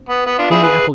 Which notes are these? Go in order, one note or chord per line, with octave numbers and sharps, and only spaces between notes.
B3
B3
D4 F4
E4 G#4
G#4 B4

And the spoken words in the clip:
In the Apple